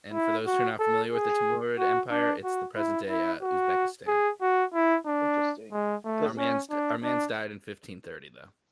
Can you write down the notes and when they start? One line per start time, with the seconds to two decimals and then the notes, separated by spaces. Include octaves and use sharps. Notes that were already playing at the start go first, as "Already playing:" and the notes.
0.13 E4
0.46 F#4
0.79 A4
1.12 G#4
1.78 F#4
2.10 D4
2.43 F#4
2.76 E4
3.09 E4
3.42 F#4
4.07 G#4
4.41 F#4
4.74 E4
5.06 D4
5.72 G#3
6.05 A3
6.38 C#4
6.71 D4
7.03 D4